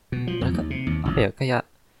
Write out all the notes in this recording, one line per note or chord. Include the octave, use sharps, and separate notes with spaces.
B2
F3
F2
D#2
C3
D#2
A1